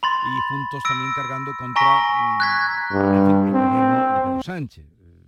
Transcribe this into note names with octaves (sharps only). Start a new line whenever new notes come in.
B5 C6 A6
E6 A#6 D7
G#5 A#5 C#6 A#6 B6 D7
F#6 G#6 B6
G2
C4